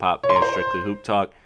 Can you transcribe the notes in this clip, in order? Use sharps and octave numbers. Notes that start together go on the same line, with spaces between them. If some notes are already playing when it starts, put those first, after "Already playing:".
C#5
C6
A#5
C5